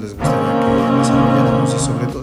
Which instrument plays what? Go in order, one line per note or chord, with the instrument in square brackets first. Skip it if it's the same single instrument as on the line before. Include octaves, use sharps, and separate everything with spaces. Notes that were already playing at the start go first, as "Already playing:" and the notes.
[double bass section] C3 D#3 A#3 C4 C#4